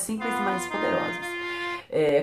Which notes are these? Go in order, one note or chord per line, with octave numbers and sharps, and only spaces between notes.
B3 F4 F5
D#4 F4 F5
F4 F5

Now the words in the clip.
simples, mas poderosas. É,